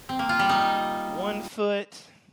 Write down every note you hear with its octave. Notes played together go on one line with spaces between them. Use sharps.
C4
A#3
F4
G3
D#4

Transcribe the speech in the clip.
One foot,